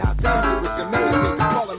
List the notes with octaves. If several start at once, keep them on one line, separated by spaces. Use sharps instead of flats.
C#3 E3 A#3 F5
A3 C#4 E4 G4 G#4
A2
G3 G#3 D4 F4 F#4 F5
C#3 F3 C4 D4 A#4 C#5
D3 D#3 G#3 G5 A5